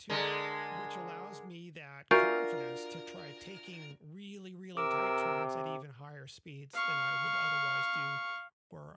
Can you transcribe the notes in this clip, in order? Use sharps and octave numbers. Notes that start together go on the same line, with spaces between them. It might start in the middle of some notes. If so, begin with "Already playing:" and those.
D3 G#3 A#4
D4 F4 F#4 A#4 E5 G#5 C#6 G6
C3 A#4 D6 E6
F5 C#6